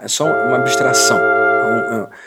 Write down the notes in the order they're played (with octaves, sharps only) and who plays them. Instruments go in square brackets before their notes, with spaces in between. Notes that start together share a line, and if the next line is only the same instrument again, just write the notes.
[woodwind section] A2 G4 F5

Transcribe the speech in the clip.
é só uma abstração. É um, é,